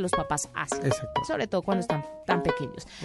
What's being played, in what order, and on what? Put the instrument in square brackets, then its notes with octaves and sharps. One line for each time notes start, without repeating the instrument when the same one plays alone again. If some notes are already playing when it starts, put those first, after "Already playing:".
[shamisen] C#5
C#3
D#5
B5
A#3
D#4
C#3
B4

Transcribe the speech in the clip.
los papás hacen. Exacto. Sobre todo cuando están tan pequeños.